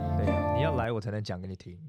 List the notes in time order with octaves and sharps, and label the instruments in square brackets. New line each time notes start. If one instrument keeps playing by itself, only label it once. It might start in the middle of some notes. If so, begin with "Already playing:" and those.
Already playing: [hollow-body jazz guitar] F2 D3 F3 A3
D4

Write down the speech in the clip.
对呀、啊，你要来我才能讲给你听。